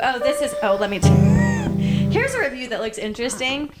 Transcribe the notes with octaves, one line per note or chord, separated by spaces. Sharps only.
D5
F#2 C#3 E3 G3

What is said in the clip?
Oh, this is. Oh, let me. T- Here's a review that looks interesting.